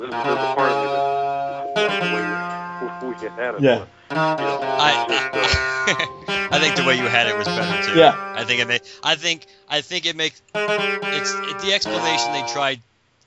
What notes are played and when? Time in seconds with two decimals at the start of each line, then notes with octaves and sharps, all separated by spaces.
0.12 A#2
0.24 C#3
0.35 C3
0.58 C#3
1.76 G#3
1.88 G3
2.01 F3
4.10 C#3
4.15 D#3
4.38 C#3
4.62 C3
4.85 A#2
5.09 C3
5.33 C3
6.28 G3
6.51 F3
6.65 G3
6.76 F3
6.99 G3
7.23 G#3
7.46 F3
7.60 F3
7.70 G3
10.55 G#3
10.68 G#3
10.78 G3
11.02 G3
11.85 G#2
11.97 A#2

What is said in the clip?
There's a, there's a part of me that like the way we we had it. Yeah. But, you know, it's I just uh, I think the way you had it was better too. Yeah. I think it made. I think. I think it makes. It's it, the explanation they tried.